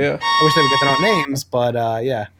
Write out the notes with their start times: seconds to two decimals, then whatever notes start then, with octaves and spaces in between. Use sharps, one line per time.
0.22 A#5 C#6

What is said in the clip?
yeah. I wish they would get their own names, but uh, yeah.